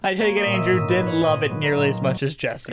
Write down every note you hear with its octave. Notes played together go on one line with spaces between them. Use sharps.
A#3 C#5
D#5
A#2
E5
G#2 D#5
B4
G#2
C#5
A#2 D#5
F#3 B4
A#4
A#2
F#3